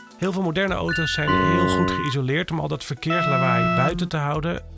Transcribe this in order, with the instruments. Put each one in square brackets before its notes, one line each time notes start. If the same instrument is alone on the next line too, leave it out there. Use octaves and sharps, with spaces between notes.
[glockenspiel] F#6 A6 F7
[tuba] F#2 [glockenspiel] C6 F#6 B6
[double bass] F3 [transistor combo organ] E5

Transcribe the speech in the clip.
Heel veel moderne auto's zijn heel goed geïsoleerd om al dat verkeerslawaai buiten te houden.